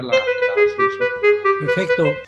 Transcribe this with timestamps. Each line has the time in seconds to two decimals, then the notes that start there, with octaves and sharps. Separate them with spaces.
0.12 C5
0.27 B4
0.41 B4
0.57 G#4
0.79 G4
1.01 B4
1.23 G#4
1.44 G4
1.68 B4
1.89 B4
2.04 C5